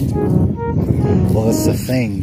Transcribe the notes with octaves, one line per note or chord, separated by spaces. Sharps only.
F#2 D#3 F#3 G#4
A#4
F#2 C#3 F#3 G#4
D#4